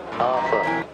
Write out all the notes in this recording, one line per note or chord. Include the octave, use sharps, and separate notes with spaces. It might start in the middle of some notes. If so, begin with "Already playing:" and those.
G2 A#2
F2 G#2 A#5
B6
F2 C3 E4 A#4 G5 G#5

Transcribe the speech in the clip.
Arthur.